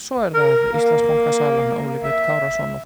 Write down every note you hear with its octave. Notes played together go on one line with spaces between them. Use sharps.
A#4
A#3
E5